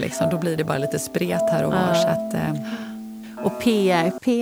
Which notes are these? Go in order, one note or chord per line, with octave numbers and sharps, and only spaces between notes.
C3
D3
C3
A2
A2
B2
C3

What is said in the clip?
Liksom. Då blir det bara lite spret här och var. Ja. Så att, eh. Och PRP,